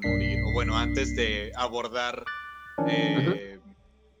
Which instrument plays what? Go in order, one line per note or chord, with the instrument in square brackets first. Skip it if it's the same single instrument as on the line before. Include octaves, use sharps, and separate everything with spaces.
[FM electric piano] B1 G2 A#3 D4 B6 C7
[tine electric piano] D6 F#6 A6
D#3 F3 C#4 D4